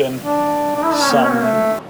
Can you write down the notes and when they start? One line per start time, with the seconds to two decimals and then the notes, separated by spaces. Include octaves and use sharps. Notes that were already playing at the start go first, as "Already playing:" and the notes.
0.23 D4
0.76 D4
0.83 E4
0.93 D4
1.02 C#4
1.13 A#3
1.22 C#4
1.32 A#3
1.42 A3